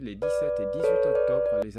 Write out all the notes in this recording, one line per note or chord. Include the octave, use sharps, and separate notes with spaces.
B4 D5
B4
A4 C#5
B4 D5
B4 D5